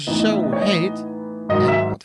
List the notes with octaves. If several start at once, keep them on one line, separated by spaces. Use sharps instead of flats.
A2 E3 B3 D#4 D#5
D#5
E5
D#5
C#5
D#5
G#2 D#3 F#3 D#5
E5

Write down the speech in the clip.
zo heet. En wat